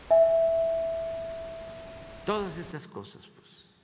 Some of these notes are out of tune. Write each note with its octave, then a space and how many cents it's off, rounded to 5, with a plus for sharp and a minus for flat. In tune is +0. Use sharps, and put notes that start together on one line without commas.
E5 +0 G#5 -5